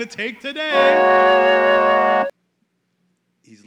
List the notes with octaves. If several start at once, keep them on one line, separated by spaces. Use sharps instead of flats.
G#3 A#3 F#4 C#5